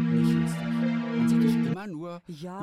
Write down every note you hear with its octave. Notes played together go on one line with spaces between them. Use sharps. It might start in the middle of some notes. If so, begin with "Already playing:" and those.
Already playing: E3 A#3
A#4
D5
C5
A#4
A4